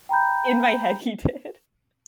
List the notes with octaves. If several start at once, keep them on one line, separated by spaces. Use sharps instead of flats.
G5 A#5 B5 G6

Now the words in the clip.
in my head he did.